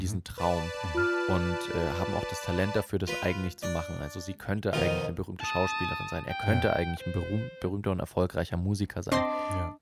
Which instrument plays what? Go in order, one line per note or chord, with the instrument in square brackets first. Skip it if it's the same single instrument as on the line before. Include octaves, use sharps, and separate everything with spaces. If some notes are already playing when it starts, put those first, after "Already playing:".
[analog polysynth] B4 D5 A5
[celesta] F4 F6
[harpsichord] F4 B4
D4 D5
F2 B2 D#3 D#4 F4
[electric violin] A5 D#6
G5
C5
[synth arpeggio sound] C4 C6 A#6 [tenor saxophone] D4 [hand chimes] D#5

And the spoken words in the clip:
diesen Traum Mhm. Und äh, haben auch das Talent dafür, das eigentlich zu machen. Also sie könnte eigentlich eine berühmte Schauspielerin sein. Er könnte eigentlich ein berühm berühmter und erfolgreicher Musiker sein. Ja.